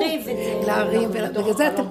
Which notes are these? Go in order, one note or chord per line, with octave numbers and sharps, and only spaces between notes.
C#2 F#3 A3 G#4 C5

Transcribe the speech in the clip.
להקריב את זה. להרים, ובגלל זה אתם.